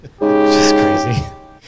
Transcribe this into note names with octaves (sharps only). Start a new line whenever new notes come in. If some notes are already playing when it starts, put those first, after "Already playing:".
G#2 C#3 G4